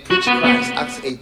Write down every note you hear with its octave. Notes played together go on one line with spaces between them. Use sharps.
F#4
B3
B3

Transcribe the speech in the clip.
preached Christ. Acts 8